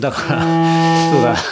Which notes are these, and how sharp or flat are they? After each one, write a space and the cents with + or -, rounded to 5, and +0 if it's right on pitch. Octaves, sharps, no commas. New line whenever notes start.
E3 +0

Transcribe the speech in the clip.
だから、そうだ、